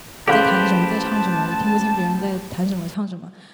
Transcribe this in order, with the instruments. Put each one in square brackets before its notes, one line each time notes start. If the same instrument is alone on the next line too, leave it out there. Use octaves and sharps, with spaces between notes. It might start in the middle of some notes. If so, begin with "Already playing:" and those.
[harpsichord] A1 [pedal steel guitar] G4 B4 C5 [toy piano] G#4 F5 [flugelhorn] A5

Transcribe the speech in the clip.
在弹什么，在唱什么，也听不清别人在弹什么、唱什么。